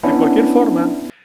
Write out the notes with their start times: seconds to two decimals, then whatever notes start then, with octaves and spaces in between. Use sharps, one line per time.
0.03 B3 C#4 D4 E4